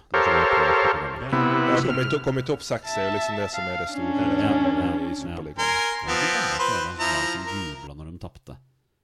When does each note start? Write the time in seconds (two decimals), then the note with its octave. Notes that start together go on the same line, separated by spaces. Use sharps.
0.14 G4 A4 A#4 C5 C#5 F5
1.33 C3 B3 E4
1.90 F6
2.85 E5 A5
3.54 F5
3.92 C#4 D4
5.58 A#4 G#5 C6
6.08 F3 B3 C4
6.59 B4 C5
6.99 F3 E4 A#5
7.46 A#4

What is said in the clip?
De er så glad i playoff borti Danmark. Ja, ja. Ja, Komme i, to- komme i topp seks er jo liksom det som er det store Det er det. Ja, ja, eh, i ja. Superligaen. Var det ikke Danmark det var et eller annet lag som jubla når de tapte?